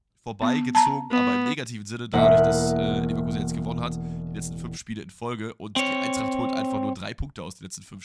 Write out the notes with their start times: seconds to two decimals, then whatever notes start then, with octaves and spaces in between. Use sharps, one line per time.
0.42 B3
0.75 A5 A#5
1.11 B3
2.13 E1 A#3 E4 F#5
5.76 C4 C#5